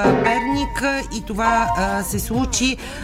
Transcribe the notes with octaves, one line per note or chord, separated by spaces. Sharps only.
C#2 C3 F#3 A3 B3
A#5 A6 B6 C#7
F5 A#5 C6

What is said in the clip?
Перник и това се случи